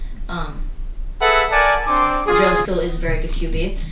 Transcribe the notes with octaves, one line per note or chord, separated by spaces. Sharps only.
G#4 A4 B4 E5 F#5
A#4 D5 F#5 G#5 A5
C4 D4 C6 D6
F4 G#4